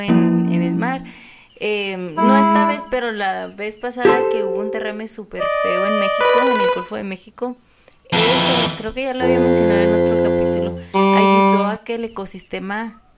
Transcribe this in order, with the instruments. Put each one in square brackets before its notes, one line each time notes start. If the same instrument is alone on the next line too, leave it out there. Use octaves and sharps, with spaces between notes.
[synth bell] F3 A#3 C#4 E4
[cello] G#3 [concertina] E4
[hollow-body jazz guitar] G4 A4 C5
[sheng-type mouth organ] D5 D#5
[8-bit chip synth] B4
[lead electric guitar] F2 E3
[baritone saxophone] F2
G3